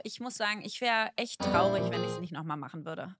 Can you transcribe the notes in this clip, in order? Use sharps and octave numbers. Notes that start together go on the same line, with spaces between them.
F2 G3 B3 C#4
A#1 G3 E4 C5
A#2 F3
C4 G#4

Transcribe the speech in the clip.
Ich muss sagen, ich wäre echt traurig, wenn ich es nicht noch mal machen würde.